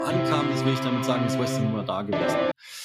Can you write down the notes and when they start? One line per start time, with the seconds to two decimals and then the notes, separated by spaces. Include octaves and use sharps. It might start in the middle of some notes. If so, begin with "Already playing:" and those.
Already playing: C4 E4
0.10 C3
2.13 E3 D4
2.21 C4
2.28 D4